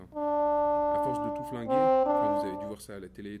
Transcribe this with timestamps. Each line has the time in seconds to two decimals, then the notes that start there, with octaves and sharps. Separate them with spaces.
0.15 D4
1.68 C4
2.06 D4